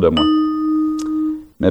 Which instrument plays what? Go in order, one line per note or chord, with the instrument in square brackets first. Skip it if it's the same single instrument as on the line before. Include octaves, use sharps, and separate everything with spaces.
[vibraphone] D#4